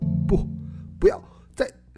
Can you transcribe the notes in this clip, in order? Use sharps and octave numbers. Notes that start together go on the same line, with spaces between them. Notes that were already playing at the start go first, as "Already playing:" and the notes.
F2 D3 F3 A3